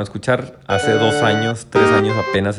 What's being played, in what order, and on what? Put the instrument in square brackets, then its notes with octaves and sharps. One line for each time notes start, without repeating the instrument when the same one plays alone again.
[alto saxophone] B4 [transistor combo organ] F#5
[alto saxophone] D3
[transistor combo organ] A#3 D#4 [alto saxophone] G4
[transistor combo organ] C5
[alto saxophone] G4